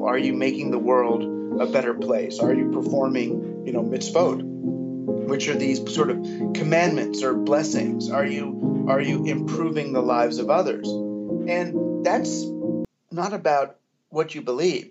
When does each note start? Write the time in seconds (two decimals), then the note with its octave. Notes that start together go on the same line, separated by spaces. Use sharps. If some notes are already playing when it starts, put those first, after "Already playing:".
Already playing: G#3 C4 D#4 A#4
0.18 G#3 C4 D#4 A#4
0.63 G#3 D#4 A#4
1.07 G#3 D#4 A#4
1.51 A#3 G#4 C5
1.96 A#3 G#4 C5
2.41 C3 F3 A#3 D#4 G#4
2.85 C3 F3 A#3 D#4 G#4
3.29 F3 G#3 F4 A#4
3.73 F3 G#3 F4 A#4
4.18 C3 F3 C4
4.63 C3 F3 C4
5.06 A#2 G#3 F4 G#4 C5
5.50 A#2 G#3 F4 G#4 C5
5.96 F3 G#3 F4
6.39 F3 G#3 F4
6.84 G#3 D#4 G#4
7.28 G#3 D#4 G#4
7.73 A#2 G#3 F4
8.17 A#2 G#3 F4
8.62 C3 D#3 G#3
9.06 C3 D#3 G#3
9.51 A#3 D#4 A#4
9.95 A#3 D#4 A#4
10.39 G#3 D#4 C5
10.83 G#3 D#4 C5
11.28 F3 A#3 D#4 C5
11.72 F3 A#3 D#4 C5
12.16 F3 A#3 D#4 C5
12.61 F3 A#3 D#4 C5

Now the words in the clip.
Are you making the world a better place? Are you performing you know mitzvot which are these sort of commandments or blessings? Are you are you improving the lives of others? And that's not about what you believe.